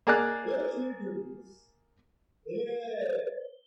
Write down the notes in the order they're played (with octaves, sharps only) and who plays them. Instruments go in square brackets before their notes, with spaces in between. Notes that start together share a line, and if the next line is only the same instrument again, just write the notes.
[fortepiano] A#3 G#4 D5 A#5 F#6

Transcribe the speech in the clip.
ele é incrível, Deus. Ele é,